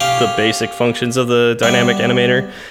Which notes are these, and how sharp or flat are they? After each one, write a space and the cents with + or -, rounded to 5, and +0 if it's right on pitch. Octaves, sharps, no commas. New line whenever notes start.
C#4 -10 G4 +0 F5 +0
G3 +0 B3 +0 E5 +0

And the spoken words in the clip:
the basic functions of the dynamic animator.